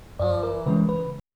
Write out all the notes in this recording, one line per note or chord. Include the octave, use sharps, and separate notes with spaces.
F#2 D5
A#4
C#3 E3 G#3 C#4 B4
B4